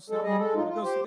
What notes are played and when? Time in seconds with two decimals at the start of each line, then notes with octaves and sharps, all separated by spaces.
0.10 G#3 A4
0.24 G3 G#4 D#5
0.38 G#3 A4
0.55 A2 D#4 F4
0.67 F4
0.84 G4 C5